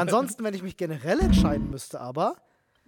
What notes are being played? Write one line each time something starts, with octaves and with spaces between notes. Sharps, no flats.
A3
F#3
D#4